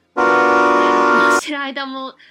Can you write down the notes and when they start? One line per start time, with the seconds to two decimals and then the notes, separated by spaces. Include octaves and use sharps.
0.17 B3 D4 F4 F#4 A#4 B4